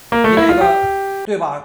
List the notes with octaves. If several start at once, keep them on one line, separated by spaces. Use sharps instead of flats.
A#3
A3
E4
F4
G4